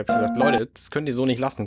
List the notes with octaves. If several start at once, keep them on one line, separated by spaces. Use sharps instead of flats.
A#3 F5
A#3 G5